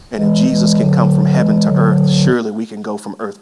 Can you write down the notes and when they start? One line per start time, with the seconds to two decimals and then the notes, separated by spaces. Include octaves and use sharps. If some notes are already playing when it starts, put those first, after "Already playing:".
0.18 E3 G#3
0.48 E3 G#3
0.77 D3 F#3
1.36 E3 G#3
1.65 D3 F#3